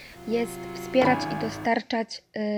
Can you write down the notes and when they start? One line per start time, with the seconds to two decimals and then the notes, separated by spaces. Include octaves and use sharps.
0.14 C3 F#3 F4
1.02 G#1 C#4 G#5 B5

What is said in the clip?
jest wspierać i dostarczać y,